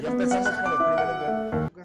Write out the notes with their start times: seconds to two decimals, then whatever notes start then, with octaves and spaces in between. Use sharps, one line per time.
0.07 B3
0.31 F#5
0.46 F#6
0.66 D6
0.80 E4
0.98 F#5
1.28 A3
1.52 D#2